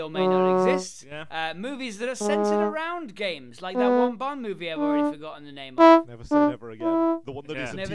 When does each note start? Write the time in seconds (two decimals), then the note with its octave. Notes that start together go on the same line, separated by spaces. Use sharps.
0.16 F#3
2.21 G#3
3.75 B3
4.77 D4
5.79 E4
6.31 D4
6.82 E4